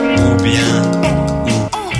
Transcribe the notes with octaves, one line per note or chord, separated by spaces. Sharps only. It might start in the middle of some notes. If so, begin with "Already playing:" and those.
Already playing: A#3 B3 C#4 D#4
F3 G#3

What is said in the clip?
ou bien, bon, ou oh.